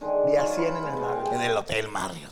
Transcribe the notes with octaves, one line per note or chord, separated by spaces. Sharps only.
D3 D#3 G#3
F#3 F4 G#4 C#5
F4 B4 B5 C6
G#3 B3
C3 G#3 C5
G5